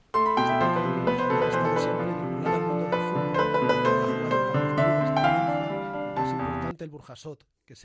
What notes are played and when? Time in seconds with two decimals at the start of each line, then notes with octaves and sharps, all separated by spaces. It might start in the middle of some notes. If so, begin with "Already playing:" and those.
0.14 A3 C6
0.26 B5
0.37 B2 G5
0.49 E5
0.61 F3 C5
0.76 B4
0.84 C3
1.07 B3 B4
1.18 C5
1.30 B2 A4
1.42 B4
1.53 E3 C5
1.65 A4
1.76 D4 B4
1.99 F3
2.22 C3
2.46 F3 A4
2.69 D4
2.92 F3 B4
3.15 D3
3.34 C5
3.38 A3 B4
3.54 B4
3.62 B2
3.69 B4
3.85 A3 C5
4.08 B2
4.31 G3 C5
4.54 D3
4.77 D3 E5
5.01 C4
5.17 G5
5.23 E3 F5
5.47 D4
5.70 G3
5.93 D4
6.16 C3 A5
6.39 E2